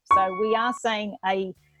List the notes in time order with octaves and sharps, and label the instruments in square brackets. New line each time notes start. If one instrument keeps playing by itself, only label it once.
[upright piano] C#6